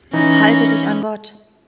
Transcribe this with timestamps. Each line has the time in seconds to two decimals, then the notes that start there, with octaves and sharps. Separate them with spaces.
0.13 E3 C#4 D#4 A#6